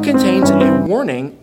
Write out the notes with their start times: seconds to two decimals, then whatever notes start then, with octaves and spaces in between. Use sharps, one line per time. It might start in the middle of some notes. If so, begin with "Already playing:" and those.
Already playing: G#2 D#3
0.14 C4
0.42 G2 E3 C#4
0.61 C4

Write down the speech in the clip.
contains a warning